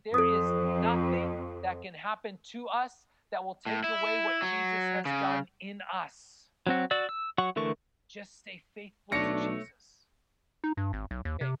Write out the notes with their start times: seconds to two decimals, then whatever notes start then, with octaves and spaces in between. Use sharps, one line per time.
0.14 F2 A4 D#6
3.66 A2
3.84 E4
4.42 F#3
5.05 C#3
6.67 F#3 C4 F#4
6.91 F#4 D5 E6
7.09 E6
7.38 F#3 F#5 C#6
7.56 D3 E3 A3 A#4 C#6
9.12 B1 A3 D4 C#5 A#6 C#7
10.64 D#4
10.77 G2
10.93 G#1
11.11 B1
11.25 D#2
11.41 C3